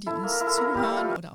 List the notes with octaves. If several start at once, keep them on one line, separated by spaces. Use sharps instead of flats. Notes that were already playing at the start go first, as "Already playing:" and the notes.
E4 A4
A#3
A#4
E4
A4
A#3 A#4
G3 G4
A4
G3
F4